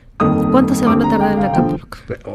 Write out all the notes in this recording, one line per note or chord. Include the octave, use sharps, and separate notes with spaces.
G1 F2 D#3 A#3 D#6
D#2 D3 A3 C4 D6
A#5
G5
F5
D3 F3 G5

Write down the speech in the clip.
¿Cuánto se van a tardar en Acapulco?